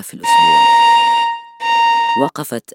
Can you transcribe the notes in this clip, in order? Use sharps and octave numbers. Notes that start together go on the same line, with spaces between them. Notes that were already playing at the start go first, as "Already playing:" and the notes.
A#5
A#5